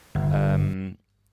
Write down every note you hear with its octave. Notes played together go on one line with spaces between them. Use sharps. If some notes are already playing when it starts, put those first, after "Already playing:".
G1